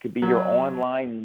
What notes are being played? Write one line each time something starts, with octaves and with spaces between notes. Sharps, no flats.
F#3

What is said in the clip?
could be your online